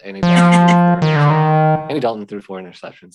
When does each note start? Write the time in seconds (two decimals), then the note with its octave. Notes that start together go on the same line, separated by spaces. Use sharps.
0.23 F3
1.02 D#3
1.16 D3
1.30 D#3